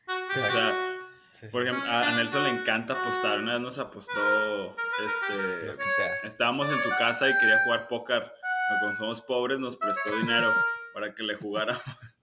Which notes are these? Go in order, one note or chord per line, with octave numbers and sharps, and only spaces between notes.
F#4
G4
G4
F#4
C#4
D4
F#4
F#4
B4
A#4
A#4
B4
A#4
G4
A#4
C#5
D5
C#5
D5
F#5
G5
F#5
E5
C#5
B4
A#4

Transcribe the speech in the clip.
O sea, sí, sí, por ejemplo, a Nelson le encanta apostar. Una vez nos apostó, este, lo que sea. estábamos en su casa y quería jugar póker. Como somos pobres, nos prestó dinero para que le jugáramos